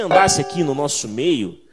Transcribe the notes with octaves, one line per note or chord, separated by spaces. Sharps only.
G4 C#5 F#5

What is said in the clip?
andasse aqui no nosso meio